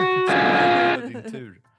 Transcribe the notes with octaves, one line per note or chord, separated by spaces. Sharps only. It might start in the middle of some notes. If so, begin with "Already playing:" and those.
Already playing: F#4
F#2 D3 G#3 F4 G#4
F4 G#4